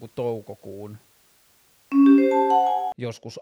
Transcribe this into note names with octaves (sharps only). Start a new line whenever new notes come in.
C#4
G4
C5
A5
F#5
G#5